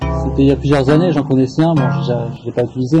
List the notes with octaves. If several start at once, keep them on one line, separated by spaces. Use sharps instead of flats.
C#2 C3 E3
D3 G3 C4
C#3 F3 A#3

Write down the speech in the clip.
c'était il y a plusieurs années, j'en connaissais un, bon, je ne l'ai pas utilisé,